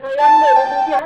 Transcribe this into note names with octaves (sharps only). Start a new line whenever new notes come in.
A5
G5